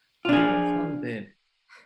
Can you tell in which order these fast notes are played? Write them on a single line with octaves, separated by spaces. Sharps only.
F4 D4 G#4 F3